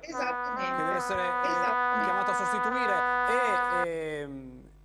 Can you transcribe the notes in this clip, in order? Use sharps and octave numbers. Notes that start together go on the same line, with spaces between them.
B3
C4
B3
B3